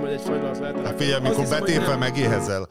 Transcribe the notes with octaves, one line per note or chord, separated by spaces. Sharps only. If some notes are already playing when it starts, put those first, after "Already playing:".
Already playing: F#3 A3 C#4
F#3 A3 C#4
F#3 A3 C#4
F#3 A3 C#4
C#3 F3 A#3
C#3 F3 A#3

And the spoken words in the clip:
hogy egy fagylalt lehet Hát figyelj, mikor betépe megéhezel.